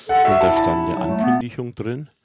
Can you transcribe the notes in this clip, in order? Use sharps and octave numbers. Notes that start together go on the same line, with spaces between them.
A4 F#5
F#4 E5
E4 A5
A5
F#3
A3
B3